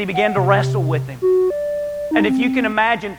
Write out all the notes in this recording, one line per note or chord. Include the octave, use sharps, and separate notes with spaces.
F#5
C3
F#4
D5
D#4
C4